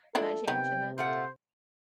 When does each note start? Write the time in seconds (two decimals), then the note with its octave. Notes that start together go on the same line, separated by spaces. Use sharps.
0.15 F3 D4 E4 A4
0.48 C3 D#3 B3 G5
0.98 A#2 A3 C5 F#5